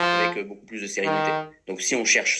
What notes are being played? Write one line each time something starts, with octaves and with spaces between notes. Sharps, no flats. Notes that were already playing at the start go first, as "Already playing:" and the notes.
Already playing: F3
D#3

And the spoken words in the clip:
avec beaucoup plus de sérénité. Donc si on cherche